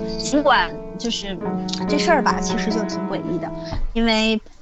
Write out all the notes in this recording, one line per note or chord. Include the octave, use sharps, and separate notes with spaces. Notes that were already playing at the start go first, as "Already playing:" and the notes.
Already playing: F#2 E3 A3
G#3
G#2 D#3 F#3
F#3
G#3
F#3
F#3
E4
E4
G#2 E3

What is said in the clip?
尽管就是这事儿吧，其实就挺诡异的，因为